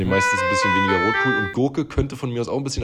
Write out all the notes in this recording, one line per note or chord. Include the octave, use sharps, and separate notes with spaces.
B4
C5
B4
A4
G4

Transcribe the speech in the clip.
nehme meistens ein bisschen weniger Rotkohl und Gurke könnte von mir aus auch ein bisschen,